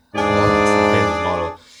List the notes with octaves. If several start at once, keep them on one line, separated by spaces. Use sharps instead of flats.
G#2 D4 G#4 D5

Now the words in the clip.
uh, sem vedno zmolil.